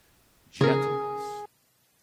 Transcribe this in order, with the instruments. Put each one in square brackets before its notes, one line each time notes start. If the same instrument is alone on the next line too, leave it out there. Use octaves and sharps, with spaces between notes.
[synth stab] C#3 A#4 [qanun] G#4